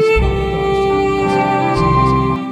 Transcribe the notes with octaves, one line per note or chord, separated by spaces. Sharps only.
B1 E2
C3 F3 D4 G4
C2 D#3 F3 C6